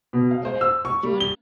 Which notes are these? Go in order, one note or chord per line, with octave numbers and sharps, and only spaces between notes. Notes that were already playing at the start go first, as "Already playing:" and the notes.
B2
F5
C5
E6
C#6
G3
G7